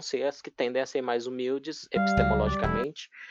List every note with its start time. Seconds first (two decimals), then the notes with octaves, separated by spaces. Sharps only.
1.96 G3 F5
2.17 C#2 F#3
2.47 D5
2.63 E1 E4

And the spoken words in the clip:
ser as que tendem a ser mais humildes epistemologicamente.